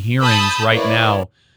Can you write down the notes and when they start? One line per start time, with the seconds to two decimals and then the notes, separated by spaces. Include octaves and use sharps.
0.21 A5 B5 D#6 E6 G6
0.71 A#3 E4 B4 C#5 D5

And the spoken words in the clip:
hearings right now